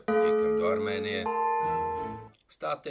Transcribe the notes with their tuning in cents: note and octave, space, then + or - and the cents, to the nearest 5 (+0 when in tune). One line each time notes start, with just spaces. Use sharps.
A3 +0 A4 -45 F5 +0
A#4 +0 A5 +0 C6 +0